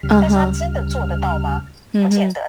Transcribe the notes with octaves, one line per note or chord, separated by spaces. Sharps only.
D2 C#3 G3 F6